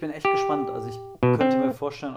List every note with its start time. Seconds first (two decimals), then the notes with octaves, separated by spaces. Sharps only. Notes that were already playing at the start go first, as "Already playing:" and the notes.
0.25 G4
1.23 B2
1.41 C4